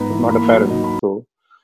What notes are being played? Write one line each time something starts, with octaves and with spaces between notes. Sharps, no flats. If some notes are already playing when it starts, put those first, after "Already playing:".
Already playing: G#2 B3 D#4 A#5 B5
E3
A#3 B5
F#3
D#4
B5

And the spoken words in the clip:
नॉट अ पेरेंट सो